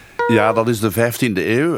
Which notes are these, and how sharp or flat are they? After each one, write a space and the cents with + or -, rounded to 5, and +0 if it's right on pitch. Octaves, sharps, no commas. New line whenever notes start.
A#4 +35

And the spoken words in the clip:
Ja, dat is de 15e eeuw.